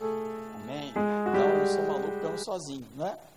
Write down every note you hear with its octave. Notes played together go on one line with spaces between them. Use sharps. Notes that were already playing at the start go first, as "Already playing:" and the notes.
Already playing: A3 G#4 A4
G#3 G#4
F#4
G3 G4